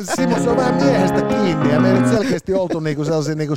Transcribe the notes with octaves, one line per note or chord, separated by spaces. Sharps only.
F3
C#3
G#3
F3
C#3
G#3
G#3
C4
C4
B2
B2
C4